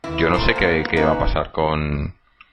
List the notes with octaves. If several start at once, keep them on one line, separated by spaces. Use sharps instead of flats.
E3 E4
A#2 A3 C5
A#3 B3
A#3 C#4 D#4 B4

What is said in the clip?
yo no sé qué, qué va a pasar con,